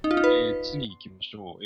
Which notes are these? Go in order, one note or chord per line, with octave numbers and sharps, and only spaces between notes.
D#4
F4
D#4
B4